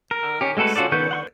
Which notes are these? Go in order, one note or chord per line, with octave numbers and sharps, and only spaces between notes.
A#4
C#4 G4
G#3 A3 F#4 A4 B4
C#4 F4 F#4 A4 D5
D#3 B3 B4 C#6 G6
F#5 C6 C#6